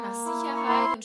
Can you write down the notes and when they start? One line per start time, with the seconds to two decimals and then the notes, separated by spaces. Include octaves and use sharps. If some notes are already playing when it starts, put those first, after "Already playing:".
Already playing: A#3
0.26 E4
0.56 C#6
0.68 E4 C6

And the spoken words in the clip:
nach Sicherheit und